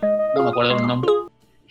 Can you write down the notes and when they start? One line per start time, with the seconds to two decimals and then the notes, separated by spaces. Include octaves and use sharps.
0.03 G#3 D#5
0.19 D#5
0.29 D#5
0.36 F4 G#4 F5
0.53 D#6
0.70 G#3 C6
1.03 F4 G#4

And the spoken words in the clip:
no me acuerdo los nombres,